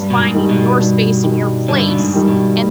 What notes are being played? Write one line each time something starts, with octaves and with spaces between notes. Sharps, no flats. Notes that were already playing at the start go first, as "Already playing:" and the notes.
Already playing: G2
B2
G#2
D#3 G3
B2
G2
D#3 G3
G2 D3
B2
G#2
D#3 G3
B2